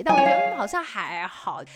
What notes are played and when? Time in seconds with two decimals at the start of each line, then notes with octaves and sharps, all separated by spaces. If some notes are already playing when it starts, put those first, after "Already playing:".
0.09 G#5
0.17 C#5
0.26 F5